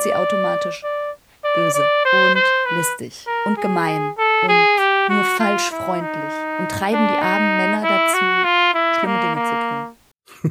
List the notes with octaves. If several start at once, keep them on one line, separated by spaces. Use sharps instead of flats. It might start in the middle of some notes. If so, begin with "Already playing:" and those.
Already playing: D5
D5
D5
D5
C5
C5
B4
A#4
G#4
A4
G#4
G4
F#4
F4
E4
D#4
D4
D#4
E4
F#4
F4
E4
A#3
A#3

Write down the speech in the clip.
sie automatisch böse und listig und gemein und nur falsch freundlich und treiben die armen Männer dazu, schlimme Dinge zu tun.